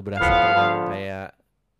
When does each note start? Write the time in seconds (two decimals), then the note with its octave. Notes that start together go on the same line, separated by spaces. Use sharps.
0.17 A2 F3 B3 F5
0.54 D3 F3 B3